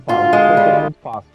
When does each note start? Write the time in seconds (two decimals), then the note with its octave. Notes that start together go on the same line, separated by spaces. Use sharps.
0.08 D2 F4
0.33 G#3
0.57 G3